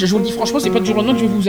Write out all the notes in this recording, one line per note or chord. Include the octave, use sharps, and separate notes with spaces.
A#3
A#3
F#3
A#2
A#2